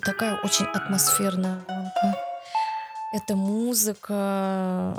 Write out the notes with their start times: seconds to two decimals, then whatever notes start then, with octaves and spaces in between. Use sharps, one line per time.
0.03 G4 G6
0.17 G#4
0.44 E4 G#4
0.75 C#3 G#3 F#5 F6 F#6
1.07 G4 B4 C5 D5 E6
1.44 F#3
1.69 F#5
1.96 F5
2.13 C#5
2.55 A5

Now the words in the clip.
такая очень атмосферная гонка. Это музыка,